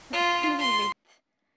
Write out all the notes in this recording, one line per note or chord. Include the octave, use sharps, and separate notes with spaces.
F4
C6